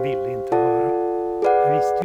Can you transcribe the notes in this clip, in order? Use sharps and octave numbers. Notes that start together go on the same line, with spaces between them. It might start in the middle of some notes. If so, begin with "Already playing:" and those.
Already playing: G4 C5 F5
F4 A4 D5 F#5 A5
G#4 B4 D5 F#5